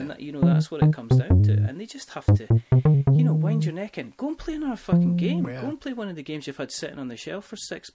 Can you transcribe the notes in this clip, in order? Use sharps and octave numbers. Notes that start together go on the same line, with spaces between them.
F3
D#3
D#3
C3
F#2
G#2
G#2
A#2
C3
D#3
C#3
C#3
D#3
F3